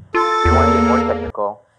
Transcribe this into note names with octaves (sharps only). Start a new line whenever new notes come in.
F4 A4 A6
E2 A#3